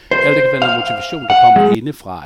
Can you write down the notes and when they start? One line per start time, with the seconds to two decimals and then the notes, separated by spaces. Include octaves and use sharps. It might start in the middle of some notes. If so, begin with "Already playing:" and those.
0.11 C5
0.62 F5
1.30 F#5
1.56 G#3